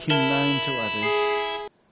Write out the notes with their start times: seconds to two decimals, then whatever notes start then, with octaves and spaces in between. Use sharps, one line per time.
0.10 E4 A#4 E5 A5
1.03 G#4 C7